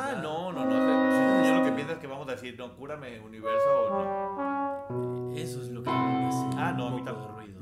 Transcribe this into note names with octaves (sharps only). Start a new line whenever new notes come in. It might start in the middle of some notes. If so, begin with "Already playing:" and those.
C4 D#4 B4 C#5 D#5
C#5
G3
C#4
B2
C3 E4 A4 F#5 C6